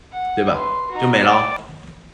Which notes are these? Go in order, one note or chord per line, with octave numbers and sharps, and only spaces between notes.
F#5
B4 C6
D#4 F#4
D5 G5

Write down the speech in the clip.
对吧？就没了，